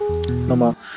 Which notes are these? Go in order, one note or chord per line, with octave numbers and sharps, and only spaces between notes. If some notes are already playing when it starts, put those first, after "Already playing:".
Already playing: G#4
E2
B2
E3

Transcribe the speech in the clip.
那么，